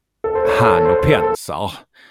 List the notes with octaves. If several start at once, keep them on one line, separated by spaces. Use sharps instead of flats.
A4
C5
A4 C#5
A4
C5
C5
A4